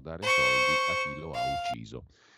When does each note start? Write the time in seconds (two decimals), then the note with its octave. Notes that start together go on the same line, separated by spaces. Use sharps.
0.23 C5 C#6
1.34 F5